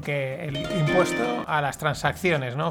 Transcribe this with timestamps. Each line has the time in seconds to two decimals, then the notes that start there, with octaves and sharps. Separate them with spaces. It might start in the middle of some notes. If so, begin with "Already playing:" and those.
0.55 D#5
0.64 F5
0.70 D#5
0.86 F3 C4 D#4 D5
1.00 A#4
1.11 D5
1.24 D#5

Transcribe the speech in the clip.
que, el impuesto a las transacciones ¿no?